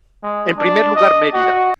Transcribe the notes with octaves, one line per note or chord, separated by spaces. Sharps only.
G#3
D4
D#5
F#4